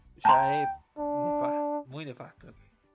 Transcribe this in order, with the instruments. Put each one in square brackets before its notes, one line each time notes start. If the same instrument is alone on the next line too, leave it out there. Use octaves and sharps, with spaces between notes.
[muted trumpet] G5 [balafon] A5 A#5 C6
[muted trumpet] D4